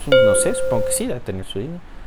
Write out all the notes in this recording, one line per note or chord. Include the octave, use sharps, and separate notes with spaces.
C5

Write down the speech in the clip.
Pues, No sé, supongo que sí, debe tener su dinero.